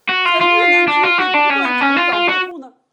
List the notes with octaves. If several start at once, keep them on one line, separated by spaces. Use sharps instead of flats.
F#4
F4
F4
D4
F4
F#4
D4
C#4
B3
C#4
F4
F4
F#4